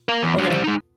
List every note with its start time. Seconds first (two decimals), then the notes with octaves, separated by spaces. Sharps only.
0.09 A#4 F5
0.22 E2
0.39 D4 F#4
0.50 G3 C5
0.64 G#3 D#4